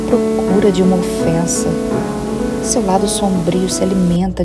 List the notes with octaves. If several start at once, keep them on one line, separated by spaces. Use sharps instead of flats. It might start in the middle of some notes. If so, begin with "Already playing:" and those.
Already playing: D2 D3 F#3 A3
A3
F#2 D3 F#3
A3
C#2 C#3 E3 B3
A3
D2 C#3 F#3 G#3
A3
B3
A3
F#2 E3 A3
G#3
E2 D3 F#3 A3
B3
E4